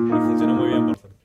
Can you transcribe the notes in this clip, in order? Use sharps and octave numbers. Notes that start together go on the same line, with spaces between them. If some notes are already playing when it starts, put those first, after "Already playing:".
Already playing: A#2
A#3 D#4
A#2
A#3 D#4
A#2
A#3 D#4